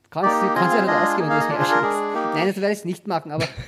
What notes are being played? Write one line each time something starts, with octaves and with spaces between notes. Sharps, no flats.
A#3 D#4 G4 D5
C4 F4 G#4 D#5
F5
G#3 D4 F4 G#4 D#5
A#3 D#4 G#4
F5
D#5
D4 F4 G#4 D5
C5
A#4
G#3 D4 G#4
A#3 D#4 G4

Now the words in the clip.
Kannst du kannst ja nicht ausgeben, wenn du es herschenkst. Nein, das werde ich nicht machen, aber